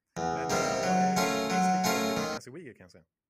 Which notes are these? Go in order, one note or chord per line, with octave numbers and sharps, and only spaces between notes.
E2
C3 D#3 G3 A#3
F#3
A3 C#4 F4 A#4
F#3
A3 C#4 F4 A#4
D#3